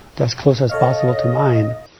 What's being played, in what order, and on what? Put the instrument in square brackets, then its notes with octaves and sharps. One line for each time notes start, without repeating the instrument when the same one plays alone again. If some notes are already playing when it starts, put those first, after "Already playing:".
[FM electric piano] A4 C#5 F5 [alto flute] D#5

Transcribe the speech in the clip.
as close as possible to mine.